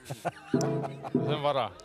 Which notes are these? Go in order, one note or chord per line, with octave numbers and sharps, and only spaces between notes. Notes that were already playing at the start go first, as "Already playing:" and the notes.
C#3 E3 A3
C#3 E3 A3